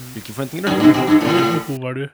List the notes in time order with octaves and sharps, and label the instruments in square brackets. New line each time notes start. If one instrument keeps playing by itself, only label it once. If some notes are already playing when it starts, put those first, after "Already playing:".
[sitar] F#2
G2
B2
G2
A2